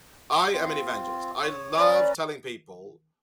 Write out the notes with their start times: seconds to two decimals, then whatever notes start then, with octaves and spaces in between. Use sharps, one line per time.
0.53 C4 F4
1.42 C#5
1.78 C#4 B4 D5 A#5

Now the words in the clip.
I am an evangelist. I love telling people